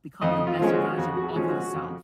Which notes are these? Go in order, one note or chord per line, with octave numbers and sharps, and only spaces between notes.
F2 D#5
F4
F3 G#3 C#4
F#4
F2 F#4
F#4
G#4
F3 G#3 C#4
F#4
F2